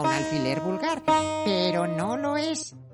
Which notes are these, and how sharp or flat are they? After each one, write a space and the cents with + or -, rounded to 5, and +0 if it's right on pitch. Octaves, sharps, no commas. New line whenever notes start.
D#4 +25
D#4 +0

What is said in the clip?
un alfiler vulgar, pero no lo es.